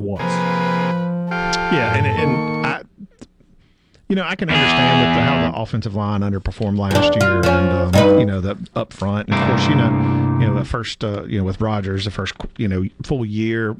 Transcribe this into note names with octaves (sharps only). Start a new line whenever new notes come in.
C3 F3 A#3 G#4 B4
F4 G4 A4
F#2 A2
D#3 A#3 C#6
E2 G#4
E2 D4
F4
F3 C#4
G2 D#4 B4
C2 G2 A3 A#3 D4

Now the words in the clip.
was. Yeah, and and I, you know, I can understand with the, how the offensive line underperformed last year, and um, you know, the up front, and of course, you know, you know, the first, uh, you know, with Rogers, the first, you know, full year,